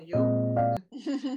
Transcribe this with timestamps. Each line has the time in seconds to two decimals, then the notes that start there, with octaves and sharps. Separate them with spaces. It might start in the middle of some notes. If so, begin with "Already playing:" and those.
0.13 A#2 G#3 C4 D#5
0.56 D5 F5